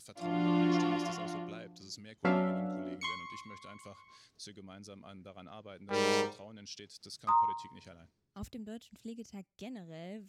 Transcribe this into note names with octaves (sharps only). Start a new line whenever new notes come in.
F3 D4 F4 F#4
F#3 B3 C#4 D4 E5 F5
C6 C#6 C#7
G#2 G3 A#4
A#5 C6 D#6